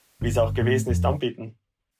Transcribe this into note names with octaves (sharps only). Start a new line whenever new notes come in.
G1
A2
F2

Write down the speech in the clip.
wie es auch gewesen ist, anbieten.